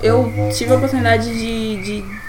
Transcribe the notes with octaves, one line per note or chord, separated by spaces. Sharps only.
G#2
G#2
G#2
G2